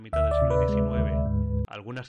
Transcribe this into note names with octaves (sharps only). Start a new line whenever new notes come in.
D2 E5
D5
C3
B4
G#3
D2
G#2